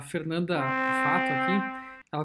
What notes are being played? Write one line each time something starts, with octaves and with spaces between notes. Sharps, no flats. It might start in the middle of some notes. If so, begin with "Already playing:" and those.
C4